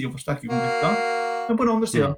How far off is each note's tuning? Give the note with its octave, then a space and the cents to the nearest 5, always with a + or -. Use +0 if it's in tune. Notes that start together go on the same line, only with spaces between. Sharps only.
A#3 +0 F#4 +0 F5 +0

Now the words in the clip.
i å forsterke konflikter. Men på den andre sida mm.